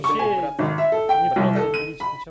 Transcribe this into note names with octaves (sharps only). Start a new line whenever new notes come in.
C#6
G#5
G#1
E5
A4
G5
C2
A4
D#7
B5